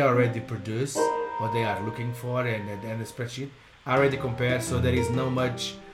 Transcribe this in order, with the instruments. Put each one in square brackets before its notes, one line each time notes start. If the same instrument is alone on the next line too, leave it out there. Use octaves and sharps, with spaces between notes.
[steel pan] C4
[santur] A#4 C5 D#5 B5
[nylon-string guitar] D#3
D#2
E4
F2
A#4
E3
G3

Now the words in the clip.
already produce or they are looking for and and the spreadsheet already compared. So there is no much